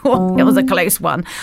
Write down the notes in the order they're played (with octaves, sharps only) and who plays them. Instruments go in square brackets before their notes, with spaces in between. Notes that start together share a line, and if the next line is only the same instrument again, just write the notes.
[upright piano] F#3
C4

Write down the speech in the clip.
it was a close one.